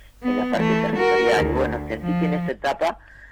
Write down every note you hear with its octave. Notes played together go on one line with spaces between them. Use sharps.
B3
E3 A3
F#4 A#4
D2
F3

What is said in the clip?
en la parte territorial. Y bueno, sentí que en esta etapa,